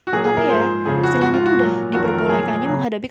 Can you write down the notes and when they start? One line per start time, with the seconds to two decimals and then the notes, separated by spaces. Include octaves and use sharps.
0.07 F#4
0.12 A#2 F#3 G#4
0.25 G#4
0.37 A#4
0.49 G#2 F3 C5
0.85 F2 C#3 F3 G#4
1.03 F#4
1.21 G#2 F3 F#4
1.34 F4
1.46 F#4
1.58 A#2 F#3
1.93 F2 D#3 F#3 F#4
2.06 A#4
2.18 A#4
2.29 A#2 F#3 G#4
2.65 C#3 F#3